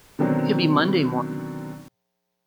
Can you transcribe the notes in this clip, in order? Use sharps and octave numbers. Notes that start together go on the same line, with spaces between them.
B2 D3 D#3 F#3 C4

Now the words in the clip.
it could be Monday morning.